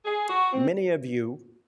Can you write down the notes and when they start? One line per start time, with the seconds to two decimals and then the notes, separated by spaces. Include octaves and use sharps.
0.04 G#4
0.28 F#4
0.50 C4